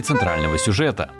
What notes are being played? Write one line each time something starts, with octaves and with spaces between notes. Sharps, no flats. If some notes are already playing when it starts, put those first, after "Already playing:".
D6
B4
G5
C5